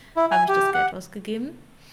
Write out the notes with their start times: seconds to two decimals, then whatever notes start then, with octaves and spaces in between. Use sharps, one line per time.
0.16 E4
0.31 G#5
0.48 G4
0.74 F#5